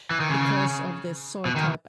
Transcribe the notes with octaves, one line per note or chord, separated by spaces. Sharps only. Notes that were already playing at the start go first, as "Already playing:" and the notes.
E3
D#3
C#3
B2
D#3